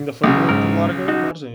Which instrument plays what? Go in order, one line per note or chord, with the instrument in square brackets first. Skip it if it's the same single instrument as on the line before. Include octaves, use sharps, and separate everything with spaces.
[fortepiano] B1 C#3
[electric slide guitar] G#2 A#4
D#4 F#4